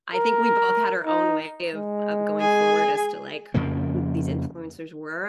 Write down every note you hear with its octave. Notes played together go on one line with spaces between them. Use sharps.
A#4
D#4
G#3
G#4 G#5
F2 C#3 F3 A#3